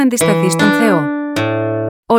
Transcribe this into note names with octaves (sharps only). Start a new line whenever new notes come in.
E3
D4
A2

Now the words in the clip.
αντισταθεί στον Θεό. Ο